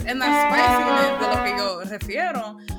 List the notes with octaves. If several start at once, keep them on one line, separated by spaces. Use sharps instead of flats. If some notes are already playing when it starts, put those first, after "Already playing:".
D4
B3
C#4
B3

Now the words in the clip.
And that spiciness de lo que yo refiero,